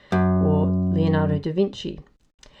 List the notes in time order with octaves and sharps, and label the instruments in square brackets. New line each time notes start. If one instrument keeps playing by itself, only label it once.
[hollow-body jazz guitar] F#2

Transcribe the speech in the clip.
or Leonardo da Vinci.